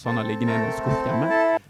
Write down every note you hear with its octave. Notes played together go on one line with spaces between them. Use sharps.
C4 A4 A5
A4
A3 A#4 A#5
C4
A4 A5
E4
A4 A5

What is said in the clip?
så han har liggende i en skuff hjemme.